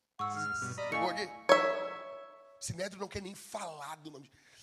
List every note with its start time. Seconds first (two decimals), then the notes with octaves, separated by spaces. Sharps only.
0.19 G#2 F#5 C#6 E6
0.35 F6
0.62 G2 B2
0.78 D5 D#5 A#5 B5
0.92 A3 E4 D#5 F5 G#5 C#6 C#7
1.49 C#5 E5